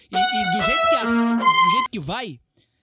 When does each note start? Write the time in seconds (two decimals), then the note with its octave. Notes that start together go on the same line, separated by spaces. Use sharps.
0.15 F#5
0.60 E5
1.02 A#3
1.42 C6